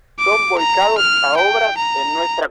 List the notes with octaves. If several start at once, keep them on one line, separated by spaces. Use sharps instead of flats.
D6
A#5
F6
G5
A#5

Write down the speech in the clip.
son volcados a obras en nuestra